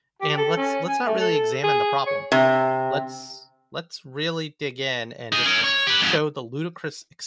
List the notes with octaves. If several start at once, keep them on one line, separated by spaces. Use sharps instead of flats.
G4
A4
C#4
G#5
A3
A4
G#4
C#5
C3
D#4 G#4
C#4 A#4
C#5
G4 B4
F2 G#2